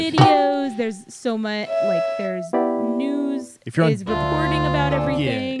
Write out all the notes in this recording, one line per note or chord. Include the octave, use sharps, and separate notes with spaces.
F#4 G4
C#5 E5
B3 E4 G4 D5 B5
D2 D3 A3 F4
D4 A4 G#5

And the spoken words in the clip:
videos. There's so much, like, there's news If you're on- is reporting about yeah, everything.